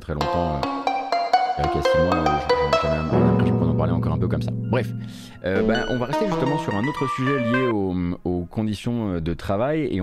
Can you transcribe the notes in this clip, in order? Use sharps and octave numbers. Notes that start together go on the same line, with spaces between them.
F3
C#4
G5
F5
F#5
F4
C5
D#4
G5
B4
E5
A#2 F#3 G#3 B3
A2
F#6
D#4
E3
A#5
A#5
B5
D6
D5
C5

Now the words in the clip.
très longtemps. il y a 6 mois, j'avais l'impression qu'on en parlait encore un peu comme ça. Bref, bah, on va rester justement sur un autre sujet lié aux, conditions de travail et